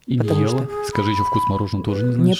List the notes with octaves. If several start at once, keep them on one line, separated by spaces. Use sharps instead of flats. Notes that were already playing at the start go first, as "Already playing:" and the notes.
G#4
G#4
B5
B4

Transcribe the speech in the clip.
И потому не ела? Что... Скажи еще вкус мороженого тоже не знаешь?